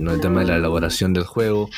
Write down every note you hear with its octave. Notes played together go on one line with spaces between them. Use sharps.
D4
A#4
F4
B3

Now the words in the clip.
¿no? El tema de la elaboración del juego.